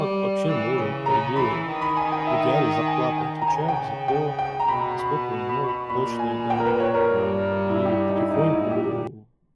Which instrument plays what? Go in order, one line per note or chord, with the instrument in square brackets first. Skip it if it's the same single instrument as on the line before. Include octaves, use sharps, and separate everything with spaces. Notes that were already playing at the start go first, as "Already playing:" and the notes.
Already playing: [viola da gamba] G3
E3
C#3
[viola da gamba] C#3 [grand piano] A#5
[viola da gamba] E3 [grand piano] B5
[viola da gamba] D#3
[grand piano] B5
G#5
G5
E5
G5
G#5
G5
A#5
[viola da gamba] C#3 [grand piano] G#5
[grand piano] G5
G5
G5
A#5
[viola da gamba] B2 [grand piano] B5
[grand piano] B5
B5
C#6
B5
[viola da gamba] A#2 [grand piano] B5
[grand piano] G#5
G5
A#4
B4
C#5
A#4
[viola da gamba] G2
[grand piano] E4
G4
D#4
E4
[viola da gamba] G#2 [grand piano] D#4
[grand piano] E4
[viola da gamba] A#2
[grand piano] G4